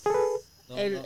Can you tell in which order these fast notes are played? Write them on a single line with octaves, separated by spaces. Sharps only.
G#4 A4 B4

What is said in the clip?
No, el, no.